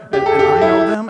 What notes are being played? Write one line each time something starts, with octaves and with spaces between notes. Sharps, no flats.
G4
A4
G4
E4